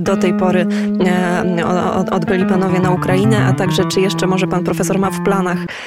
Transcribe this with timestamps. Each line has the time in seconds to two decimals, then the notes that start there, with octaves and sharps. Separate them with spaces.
0.06 G#3
1.16 A3
2.28 A#3
2.41 G#3
2.55 E3
2.69 E3
2.83 D#3
2.97 D3
3.10 C#3
3.24 C3
3.37 C3
3.51 D3
3.66 D#3
3.79 E3
3.93 E3
5.04 F3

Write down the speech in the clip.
do tej pory odbyli panowie na Ukrainę, a także czy jeszcze może pan profesor ma w planach